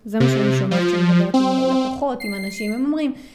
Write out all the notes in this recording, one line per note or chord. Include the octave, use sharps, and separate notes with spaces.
C3
F3
C4
C7